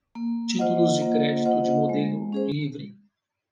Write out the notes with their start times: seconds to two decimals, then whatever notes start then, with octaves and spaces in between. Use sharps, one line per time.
0.15 A#3
0.59 F4 C5 D#5 F#5
1.02 A#3
1.46 F4 C5 D#5 F#5
1.89 G#3
2.32 C#4 G#4 C5